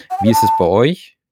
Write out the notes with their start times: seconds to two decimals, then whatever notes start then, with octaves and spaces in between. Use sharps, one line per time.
0.11 F#5
0.18 G5
0.25 C#5
0.33 A5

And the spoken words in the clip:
Wie ist es bei euch?